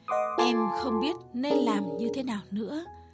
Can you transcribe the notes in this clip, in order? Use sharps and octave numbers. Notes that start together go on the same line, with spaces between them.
D#5 F#5 C6 D6 D#6
F4 A4 G#5 A5 C6 D6
C#4 D4 G#4 A#4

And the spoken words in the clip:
Em không biết nên làm như thế nào nữa.